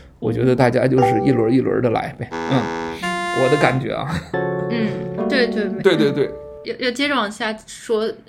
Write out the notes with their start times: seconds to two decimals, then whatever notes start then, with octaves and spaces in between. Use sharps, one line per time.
0.23 A#3
0.98 G4 B4 G5
2.32 E2
3.03 F4
4.33 C#3 F3 F#4 A4 C#5 A6
5.18 G3 A3 A#3 F#4
5.92 A4 D5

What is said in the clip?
我觉得大家就是一轮一轮的来呗，嗯，我的感觉啊，嗯，对对对对对，要要接着往下说